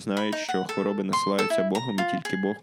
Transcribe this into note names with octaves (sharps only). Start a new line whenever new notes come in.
B5
D#4
F#5
A4
C6
A4
E4
A#5
F4
G#4